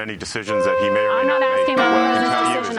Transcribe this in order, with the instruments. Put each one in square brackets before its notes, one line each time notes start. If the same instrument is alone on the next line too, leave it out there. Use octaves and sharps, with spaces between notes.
[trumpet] C5
[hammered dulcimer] A#3 [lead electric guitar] E4 [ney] F#5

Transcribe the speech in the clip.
any decisions that he may or may I'm not, not make. asking about what the I can tell you is.